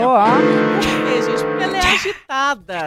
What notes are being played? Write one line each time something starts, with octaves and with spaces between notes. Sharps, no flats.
D3 D#3 F3 A3 B4 C5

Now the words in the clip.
ó. Por quê, gente? Porque ela é agitada.